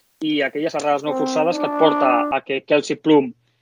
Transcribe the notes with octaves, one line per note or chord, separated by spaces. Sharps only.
C4
D4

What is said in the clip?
i aquelles errades no forçades que et porta a que Kelsey Plum